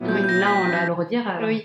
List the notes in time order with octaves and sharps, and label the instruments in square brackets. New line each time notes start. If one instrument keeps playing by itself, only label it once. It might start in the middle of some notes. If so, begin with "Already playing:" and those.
Already playing: [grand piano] A#2 F#3 B3 E4
[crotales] G6
G6
A#6
B6
[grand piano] F#3 C#4 E4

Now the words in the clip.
Là, on, à le redire, oui.